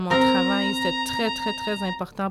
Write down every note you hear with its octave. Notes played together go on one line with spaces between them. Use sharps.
C4 A#4 A#5